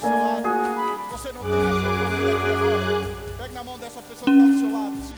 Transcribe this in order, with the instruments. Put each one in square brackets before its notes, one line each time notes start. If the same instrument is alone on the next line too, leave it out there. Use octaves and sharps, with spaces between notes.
[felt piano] A3 A#3 D5 [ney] G#5
[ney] F#4 [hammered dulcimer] G#4
[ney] B5
[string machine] F#2 G#4 D6 F#6
[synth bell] C#4